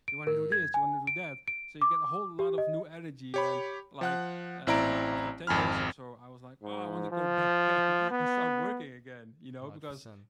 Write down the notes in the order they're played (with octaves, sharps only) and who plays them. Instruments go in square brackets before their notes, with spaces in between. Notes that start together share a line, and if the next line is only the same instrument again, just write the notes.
[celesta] D7
A#4
G#6
G#5
D7
D7
D6
G4
D#5
[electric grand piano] G4 C#5 B5
F3 F#5 F#6
A1 C4 E4 D5 A#5 D7
G#1 F2 G#5 B5 F6
[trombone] G#2
F3
B3